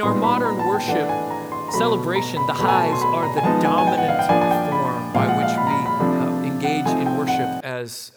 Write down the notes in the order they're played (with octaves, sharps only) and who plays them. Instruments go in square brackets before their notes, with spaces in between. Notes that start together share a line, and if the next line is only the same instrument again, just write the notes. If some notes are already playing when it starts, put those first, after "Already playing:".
[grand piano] A#2 G3 B3 D#4 C6
B5
A#5
A5
G5
E3 A3 D4 F#5
G#5
A#5
C6
A#5
B2 F#3 A3 B5
A#5
B5
B2 F#3 A3 B5
G#5
A5
C6
B5
A#5
G#5
F3 G#3 B3 D#4 A5
G#5
G#5
G5
F#5
F5
G5
F3 A#3 D4 G#5
G#5
G5
B5
A#2 F3 G#3 F5
F#5
F5
B5
A#5
B5
B5
C3 F3 A3 D4
F#5
C3 F3 A3 C4 D#4 G#5
G5
F#5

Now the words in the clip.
our modern worship celebration, the highs are the dominant form by which we uh, engage in worship as,